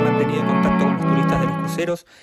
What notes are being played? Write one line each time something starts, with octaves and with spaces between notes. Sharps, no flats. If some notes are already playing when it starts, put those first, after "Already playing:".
Already playing: B2 F#3 A3 D4 A4
F#3 A3 C#4
E3 G3 C#4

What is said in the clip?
mantenido contacto con los turistas de los cruceros